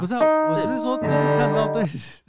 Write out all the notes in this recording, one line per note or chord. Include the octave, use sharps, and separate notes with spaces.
D#4
D3 G3